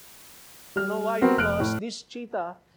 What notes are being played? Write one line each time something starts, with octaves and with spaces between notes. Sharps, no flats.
G3 F6
B3 C4 F#4 A#4 B4
F1 F6 F#6 D7
A2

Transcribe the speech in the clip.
You know why? Because this cheetah